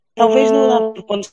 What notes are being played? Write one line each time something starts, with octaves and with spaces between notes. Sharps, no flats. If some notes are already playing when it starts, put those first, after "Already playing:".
A3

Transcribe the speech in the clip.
talvez no, na, quando